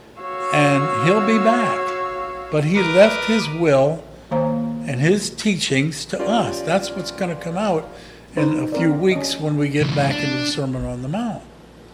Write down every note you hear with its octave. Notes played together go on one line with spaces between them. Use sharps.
F#4 C#5 F5 E6
A#4 B4 D6 D#6
D#3 A#3 C5 F5 A#5
C#4 F4 G4 A#4 D5
D#4 B4 C5
C4 A#4 D5
C#4 D#5
C#2 E3
D4